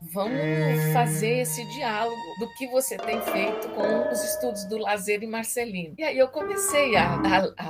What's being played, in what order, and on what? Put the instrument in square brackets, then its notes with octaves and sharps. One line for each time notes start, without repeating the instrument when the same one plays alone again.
[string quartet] D#3
A#5
[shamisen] A3 F5
C5 D#5
E3 E4 F5
A4
[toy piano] D5 D#5
[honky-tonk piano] G4
C#6
C#2
G#2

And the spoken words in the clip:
vamos fazer esse diálogo do que você tem feito com os estudos do lazer em Marcelino. E aí eu comecei a, a,